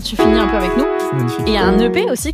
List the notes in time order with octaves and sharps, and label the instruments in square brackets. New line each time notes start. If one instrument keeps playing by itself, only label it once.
[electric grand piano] E4 F#4 G#4
[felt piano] F#3 A#3